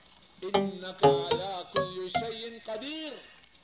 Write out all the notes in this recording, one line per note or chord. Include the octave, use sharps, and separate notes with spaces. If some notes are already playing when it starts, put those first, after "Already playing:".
G3
C#3
A#4
C#5
F5